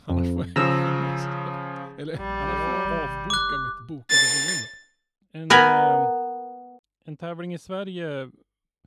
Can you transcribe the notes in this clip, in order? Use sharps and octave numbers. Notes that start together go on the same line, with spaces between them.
F2
C#3 F3 A#5 E6
A#1 G3
G#1
F1 D6 F#6
A6
B3 A#4 G#5 A#5 B5